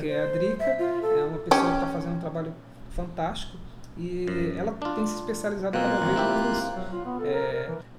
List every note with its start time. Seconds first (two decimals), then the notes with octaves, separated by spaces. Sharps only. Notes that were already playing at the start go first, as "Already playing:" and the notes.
0.08 C5
0.59 E5
0.79 F4
1.02 A4
1.51 C#4 G4
4.28 F#2
4.82 D4 F4
5.73 B2 A#3 C4 F4 F#6
6.02 G#1
6.16 C4 E4 G4
6.76 F#3
6.92 F4
7.05 B3
7.19 A4
7.33 A#4
7.52 A#4
7.68 E3